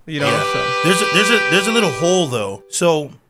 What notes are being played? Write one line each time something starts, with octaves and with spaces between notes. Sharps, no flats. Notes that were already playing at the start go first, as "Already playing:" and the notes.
G4 B4